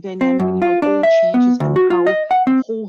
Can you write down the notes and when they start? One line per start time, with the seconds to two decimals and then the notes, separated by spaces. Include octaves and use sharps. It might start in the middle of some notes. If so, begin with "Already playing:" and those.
0.21 C4
0.40 F#2
0.62 F4
0.82 D4
1.03 E5
1.34 B3
1.60 D2
1.76 F#4
1.90 F4
2.07 D#5
2.31 F#5
2.47 C4